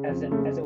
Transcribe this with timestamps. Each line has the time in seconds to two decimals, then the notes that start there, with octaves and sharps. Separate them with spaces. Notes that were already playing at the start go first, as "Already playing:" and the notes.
Already playing: C#3
0.09 F2
0.31 C#3 A3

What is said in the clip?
as, a, as a